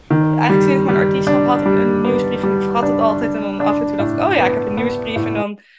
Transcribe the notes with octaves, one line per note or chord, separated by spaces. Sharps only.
D#3
G3
G3
D4
G3
B3
G3
D4
D4
D4
A2
B3
B3
A2